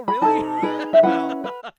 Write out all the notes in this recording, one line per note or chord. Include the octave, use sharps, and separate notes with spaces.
B5
D#4 A4 A5
D#4 G#4 B4
E5
C#4 E4 B4 F#5
B4